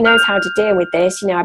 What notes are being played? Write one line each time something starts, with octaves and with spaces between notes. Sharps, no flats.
F6 G6 F7